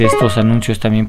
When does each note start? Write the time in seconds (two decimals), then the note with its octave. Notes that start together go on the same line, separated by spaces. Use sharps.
0.04 C#5
0.12 G#4
0.21 D#5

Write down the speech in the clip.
estos anuncios también